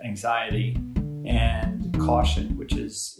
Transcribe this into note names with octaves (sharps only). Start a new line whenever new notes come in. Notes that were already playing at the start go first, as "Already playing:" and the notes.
B2
B3
D3
A#1
E2
F#3
F3
D#2
D2
D4
C#4
D4